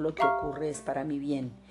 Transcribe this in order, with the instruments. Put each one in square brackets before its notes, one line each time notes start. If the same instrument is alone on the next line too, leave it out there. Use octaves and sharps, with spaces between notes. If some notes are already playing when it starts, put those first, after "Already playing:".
[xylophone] G4 E5 F5 A#5 C#6 F6